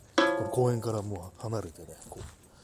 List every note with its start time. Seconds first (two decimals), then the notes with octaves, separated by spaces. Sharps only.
0.18 F3 E4 C#5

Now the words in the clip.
この公園からもう離れてね、こう